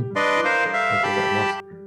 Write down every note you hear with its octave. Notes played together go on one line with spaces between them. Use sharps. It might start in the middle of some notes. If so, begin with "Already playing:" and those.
D4 B4 D5 D#5 C6
A#4 C5 F5
E5 F5
G4 A5 B5